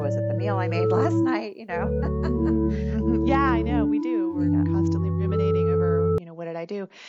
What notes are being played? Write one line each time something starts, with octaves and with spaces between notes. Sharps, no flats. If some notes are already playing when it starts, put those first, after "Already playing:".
Already playing: A2 F#3 D5
B4
A4
E4
D2 D3 F#3 B4
F#4
E4
E4
D4
E4
F#2 E3 D4
E4
F#4
A4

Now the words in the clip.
Was it the meal I made last night? You know? mm-hmm. Yeah, I know. We do. We're yeah. constantly ruminating over, you know, what did I do?